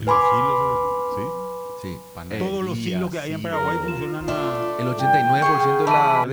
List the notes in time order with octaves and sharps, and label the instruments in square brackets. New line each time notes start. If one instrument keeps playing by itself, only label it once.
[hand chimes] B4 G#5 B5 C6 D6
[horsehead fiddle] A#4
[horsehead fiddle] F4 [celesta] E7
[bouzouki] A3 D4
[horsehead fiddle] G5
[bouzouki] C#3 G#4 F#5 [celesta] C#6
[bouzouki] E3 [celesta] A5 D#7 [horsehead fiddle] B5